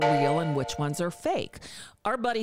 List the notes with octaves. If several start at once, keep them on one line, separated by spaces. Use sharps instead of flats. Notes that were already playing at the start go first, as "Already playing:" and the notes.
A#4 D5 F5 A5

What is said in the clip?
real and which ones are fake. Our buddy